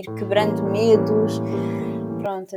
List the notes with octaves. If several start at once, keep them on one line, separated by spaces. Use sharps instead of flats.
A2
E3 G3 A#3 C#4
A2
E3 G3 A#3 C#4
A2
E3 G3 A#3 C#4
A2
E3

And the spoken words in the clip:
ir quebrando medos. Pronto,